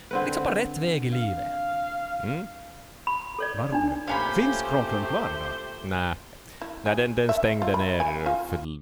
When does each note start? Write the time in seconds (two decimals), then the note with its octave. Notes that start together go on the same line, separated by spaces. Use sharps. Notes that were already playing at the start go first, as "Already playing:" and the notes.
0.11 D3 C4 B4
1.12 F5
3.07 B5
3.39 A4 C#5 D5
3.70 D4 D#4 D5
4.07 A#2 A3 C#4 G4 C5 F5 G#5 B5
6.61 E4
6.86 G#4
7.29 E5
7.62 F4
7.74 B5
8.00 G#5
8.26 F4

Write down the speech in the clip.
liksom på rätt väg i livet. Mm. Vad roligt Tage. Finns Kråklund kvar idag? Nej, Nej den, den stängde ner för